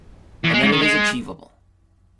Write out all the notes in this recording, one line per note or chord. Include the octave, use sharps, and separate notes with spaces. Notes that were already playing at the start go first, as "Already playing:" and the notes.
E2
G#3
G#2
D#3
G#3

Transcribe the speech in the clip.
and that it is achievable